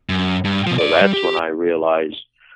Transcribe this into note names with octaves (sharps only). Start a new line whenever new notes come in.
F#2
G2
B2 F3
B4 D5
G3
G4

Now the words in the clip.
So that's when I realized